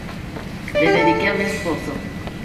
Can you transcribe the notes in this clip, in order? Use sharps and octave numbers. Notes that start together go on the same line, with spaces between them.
D5
G4
A4